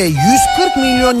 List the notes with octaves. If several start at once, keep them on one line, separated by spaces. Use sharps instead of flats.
G5
F#5
F#5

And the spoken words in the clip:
140 milyon